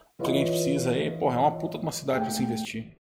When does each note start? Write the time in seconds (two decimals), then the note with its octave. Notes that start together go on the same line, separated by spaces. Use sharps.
0.19 E3 F4 B4 C#5 D#5 E5
2.13 A3 G5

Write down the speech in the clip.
o cliente precisa aí, porra, é uma puta de uma cidade para se investir.